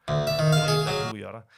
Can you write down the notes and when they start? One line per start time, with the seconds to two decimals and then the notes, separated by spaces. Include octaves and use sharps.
0.08 D2
0.27 E5
0.39 D#3
0.52 F5
0.68 G#4
0.87 F#3